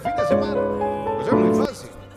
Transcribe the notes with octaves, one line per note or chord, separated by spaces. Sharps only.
F5
D5
G#2 G#3 C#4 F4 C#5
B4
G#4 G#5
A4 A5
A2 F#3 A3 D4 F4 B4 B5